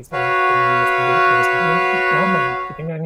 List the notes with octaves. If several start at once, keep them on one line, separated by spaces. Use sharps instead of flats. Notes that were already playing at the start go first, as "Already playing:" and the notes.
F#4 B4 C#5 F5